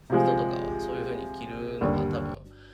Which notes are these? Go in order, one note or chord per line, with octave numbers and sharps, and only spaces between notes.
C3 F3 G#3
D#2 D3 G3